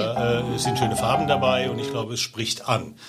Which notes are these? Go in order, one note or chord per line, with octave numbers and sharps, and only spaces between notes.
D2 F5 G5
E3
C3
C3 F#5 G#5
G#5
C#2 F5 G5
C#2 E5 F#5
G2 F5 G5
G2 F5 G5
G2 E5 F#5
C#3
C#3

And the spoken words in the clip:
ja. Äh, es sind schöne Farben dabei und ich glaube, es spricht an.